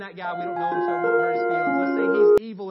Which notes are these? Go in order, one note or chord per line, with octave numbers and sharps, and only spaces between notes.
F5
F4
G#5
F4
F5
A#4
F5
F4
F5
C#4
F4
A#4
G#4